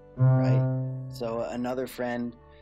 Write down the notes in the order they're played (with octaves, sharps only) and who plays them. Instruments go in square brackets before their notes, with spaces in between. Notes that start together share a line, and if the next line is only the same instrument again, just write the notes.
[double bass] C3